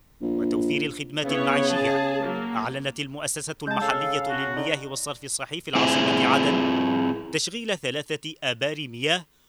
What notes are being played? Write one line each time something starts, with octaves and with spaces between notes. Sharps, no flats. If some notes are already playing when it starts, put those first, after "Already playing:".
A#1
C#3 B3 E4 C#5
G#4 A5
F#3 A#3
G#3 A5 G6
C#3 A4 F5
F#4
D3 D#4
C4 E4 G#4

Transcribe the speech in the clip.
وتوفير الخدمات المعيشية أعلنت المؤسسة المحلية للمياه والصرف الصحي في العاصمة عدن تشغيل ثلاثة آبار مياه